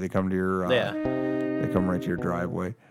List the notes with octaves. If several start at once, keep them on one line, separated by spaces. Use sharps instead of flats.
D#4
C3
B2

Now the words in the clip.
They come to your uh, Yeah. They come right to your driveway.